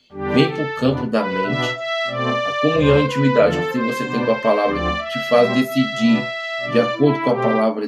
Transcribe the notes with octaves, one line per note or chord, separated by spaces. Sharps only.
E2 D3 G3 D4 G4
A4
E2 B2 B3 D4
B4
B2 B3 D4 E5
E5
B2 A3 C4 D5
D2 C3 G3 D4 C5
B4
E2 D3 F3 A4
C5
B2 B3 D4
D2 D3 F3 C4 D5
E5
B2 G3 C4
E5
B2 B3 D4
B2 G3 D4 D5
E4
B2 A3 C4 G4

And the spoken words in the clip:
vem para o campo da mente. A comunhão e intimidade que você tem com a palavra te faz decidir de acordo com a palavra